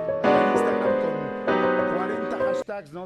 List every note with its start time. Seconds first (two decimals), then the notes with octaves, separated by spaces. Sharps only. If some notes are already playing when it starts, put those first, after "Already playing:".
Already playing: E3 A3 D#5
0.08 C#5
0.24 G#3 B3 D4 F#4 D5
0.35 C#5
0.54 A#4
0.70 B4
0.85 C5
1.47 F#3 B3 D#4 G4 B4 C#5
1.63 C5
1.79 C#5
2.40 C5